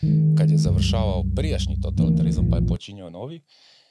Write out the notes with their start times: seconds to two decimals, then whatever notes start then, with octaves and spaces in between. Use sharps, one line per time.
0.03 D#3 G#3
0.66 C2 F#2
1.98 D2 E3 A#3 D4
2.38 A#1 E2 G#2 F3